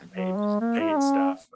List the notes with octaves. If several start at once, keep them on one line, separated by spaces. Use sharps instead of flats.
F#3
G#3
A#3
E4
D#4
C#4